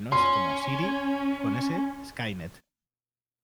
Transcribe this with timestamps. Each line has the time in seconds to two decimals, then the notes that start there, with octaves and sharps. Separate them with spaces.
0.12 C#4 C6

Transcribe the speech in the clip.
¿no? Es como Siri con ese Skynet.